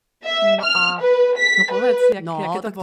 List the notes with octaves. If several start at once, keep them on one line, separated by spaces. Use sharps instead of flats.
E5
F6
B4
B6
B4